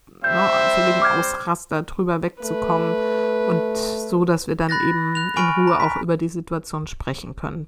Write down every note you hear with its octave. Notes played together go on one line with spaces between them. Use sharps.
G3 C4 C5 E5 G6
D6 F6 G#6
A3 B4
B5 F#6 A6 A#6
F#6 F7
G#5 B5 C#6 F6 D7
A#5
B6